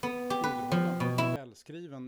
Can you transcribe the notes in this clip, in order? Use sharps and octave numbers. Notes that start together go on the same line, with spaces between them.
B3
G4
B4
F3
B2
E4